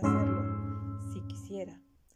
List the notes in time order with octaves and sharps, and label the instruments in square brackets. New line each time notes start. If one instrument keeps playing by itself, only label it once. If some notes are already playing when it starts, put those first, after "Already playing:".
[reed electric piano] F2 G#2 C#4 C6 E6